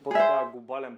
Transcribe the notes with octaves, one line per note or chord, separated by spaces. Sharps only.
G#4 C5 E5